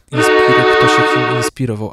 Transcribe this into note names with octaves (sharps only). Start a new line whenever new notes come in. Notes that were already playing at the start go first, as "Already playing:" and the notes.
D#4 F#4 A4